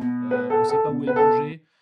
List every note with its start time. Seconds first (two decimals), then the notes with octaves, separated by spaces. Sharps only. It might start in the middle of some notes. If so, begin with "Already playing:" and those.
Already playing: B2
0.31 B4
0.50 A4
0.69 A4
0.88 B2
1.07 B4
1.16 A4